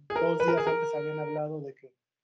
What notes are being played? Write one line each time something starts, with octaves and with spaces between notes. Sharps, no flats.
G#4
A#4
B4
A#4
G#4
A#4